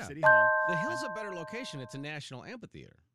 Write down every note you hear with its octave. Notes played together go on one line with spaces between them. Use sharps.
D#5 A5 C6 G6